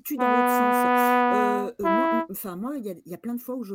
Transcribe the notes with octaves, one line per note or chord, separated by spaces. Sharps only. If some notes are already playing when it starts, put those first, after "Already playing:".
B3
E4